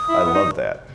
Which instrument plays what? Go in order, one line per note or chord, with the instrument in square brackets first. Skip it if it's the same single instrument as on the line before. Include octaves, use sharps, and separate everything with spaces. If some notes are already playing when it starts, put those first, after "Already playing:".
Already playing: [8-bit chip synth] D#6
[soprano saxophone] E4
B3
D#4